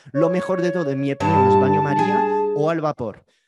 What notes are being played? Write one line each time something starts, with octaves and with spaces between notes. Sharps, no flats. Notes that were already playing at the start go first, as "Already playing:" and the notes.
C#5
G2 A5
G#4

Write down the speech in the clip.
Lo mejor de todo, en mi opinión, es baño María o al vapor.